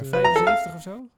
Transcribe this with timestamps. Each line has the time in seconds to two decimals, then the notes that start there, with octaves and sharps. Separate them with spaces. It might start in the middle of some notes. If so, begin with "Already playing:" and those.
0.13 B4
0.24 A#5
0.36 A4
0.47 F5